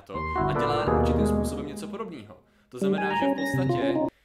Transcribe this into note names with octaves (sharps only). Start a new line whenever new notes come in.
D#2 C6
G1 E4 F#4
A#2 A4 B4 D5
D#2 B2 A#3 G#4
G#3
G3
G#5
A#5
C#4
A#6
C3
F4
C#4
D#4